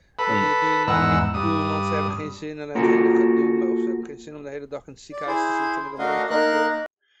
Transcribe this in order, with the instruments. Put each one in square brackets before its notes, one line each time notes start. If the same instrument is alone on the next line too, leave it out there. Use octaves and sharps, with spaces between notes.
[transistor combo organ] A4 B4 B5
E2 G#2 F#5 A#5 E6
G2 D#6
[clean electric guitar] A#3 F4 F#4 A4 A#4
[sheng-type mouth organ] D5
E4 G#4 C5
A3 D4 F#4 A#4 D#5 F5
A#3 D#4 A#4 F#6